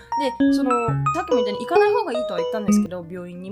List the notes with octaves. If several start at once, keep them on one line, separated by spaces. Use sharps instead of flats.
A#5
C#4
E6
C#3
D#6
B4
G#4
D#5
B4
G#3